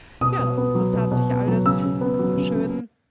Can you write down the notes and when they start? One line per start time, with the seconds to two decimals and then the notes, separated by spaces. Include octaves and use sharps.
0.21 B2 D#6
0.39 B2
0.57 B3
0.75 F#3
0.93 B2
1.11 B2
1.30 B3
1.48 F#3
1.66 C#3 E6
1.84 C#3
2.01 B3
2.19 F#3
2.37 C#3
2.55 C#3